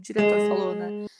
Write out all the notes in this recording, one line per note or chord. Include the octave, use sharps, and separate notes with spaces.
G#3